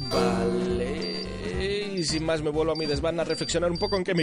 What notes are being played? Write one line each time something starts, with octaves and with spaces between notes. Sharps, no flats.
F#2 D#3 E4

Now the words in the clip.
Y vale. Y sin más me vuelvo a mi desván a reflexionar un poco en qué me